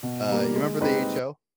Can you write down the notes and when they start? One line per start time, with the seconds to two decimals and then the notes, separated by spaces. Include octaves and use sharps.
0.03 B2
0.29 G3 A#3
0.55 G#3
0.81 C4 D#4 G4 B4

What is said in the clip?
Uh, you remember the HO?